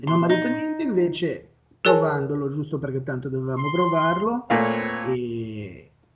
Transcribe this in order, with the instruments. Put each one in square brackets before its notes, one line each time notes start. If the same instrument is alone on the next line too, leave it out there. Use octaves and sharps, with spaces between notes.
[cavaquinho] C6
D#4
[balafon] G#4 A#4 C#5 G#5 A5
[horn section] C6
[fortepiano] A#2 A3 F5 [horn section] C4 B4 C#5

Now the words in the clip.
E non mi ha detto niente, invece provandolo giusto perché tanto dovevamo provarlo e,